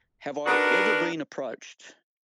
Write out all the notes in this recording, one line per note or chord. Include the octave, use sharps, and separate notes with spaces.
B3 D4 D#4 F#4 G#4 A#4